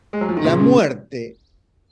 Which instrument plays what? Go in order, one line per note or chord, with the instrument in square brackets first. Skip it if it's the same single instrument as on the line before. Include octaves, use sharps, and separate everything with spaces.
[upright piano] G#3
F#3
F3
D#3
[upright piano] A#2 C#3 [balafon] B4
[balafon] C#4